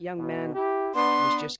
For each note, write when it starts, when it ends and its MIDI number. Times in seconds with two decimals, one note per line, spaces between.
0.18 0.53 35
0.18 0.53 47
0.55 0.90 64
0.55 0.90 67
0.95 1.45 59
0.95 1.45 62
0.95 1.35 84